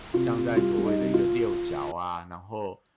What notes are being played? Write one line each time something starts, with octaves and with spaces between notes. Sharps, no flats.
C3 F4
C3
G3 F4
G3
D#4
C3
F4